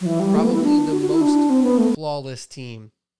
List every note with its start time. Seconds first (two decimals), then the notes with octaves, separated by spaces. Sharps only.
0.01 F#3
0.06 E3
0.20 G3
0.35 A3
0.44 B3
0.54 E4
0.63 D4
0.92 F#4
1.02 F#4
1.11 E4
1.21 D4
1.50 C4
1.63 B3
1.78 A3